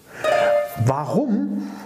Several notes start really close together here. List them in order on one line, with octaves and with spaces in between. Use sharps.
D#5 D5 F5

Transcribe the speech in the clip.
Warum?